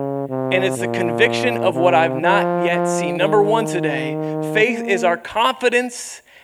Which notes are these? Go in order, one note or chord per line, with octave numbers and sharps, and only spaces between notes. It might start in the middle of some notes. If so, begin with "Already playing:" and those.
Already playing: C#3
C3
A#2
C3
F3
F3
D#3
A#3